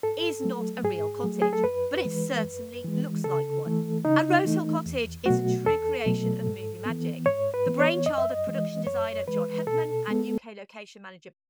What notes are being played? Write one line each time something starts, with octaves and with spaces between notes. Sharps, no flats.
G#2 A4
F#3 A3
G#2 G#4
F#3 A3
G#4
A4
F#2 B4
E3 G#3
F#2
E3 G#3
C#3 A4
E3 A3
C#3 D#4
E3 A3
E2
B2 F#3 A3 F#4
E2 A4
B2 F#3 A3
G#2
E3 B3
G#2 C#5
B4
E3 B3
C#5
F#2 D#5
E5
D#5
E3 G#3
F#2 C#5
E3 G#3 B4
B2 A4
G#3 B3